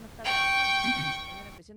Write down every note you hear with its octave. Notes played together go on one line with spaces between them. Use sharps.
G5 C#6